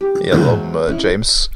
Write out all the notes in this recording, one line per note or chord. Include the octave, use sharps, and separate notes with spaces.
G4
A2 F#3 G#3 C4
C#4 D#4 E4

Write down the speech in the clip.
gjennom uh, James.